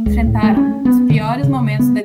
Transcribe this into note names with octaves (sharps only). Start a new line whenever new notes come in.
C#2
A2
A3
C#4
B3
D3
C#3
B3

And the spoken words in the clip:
enfrentaram os piores momentos da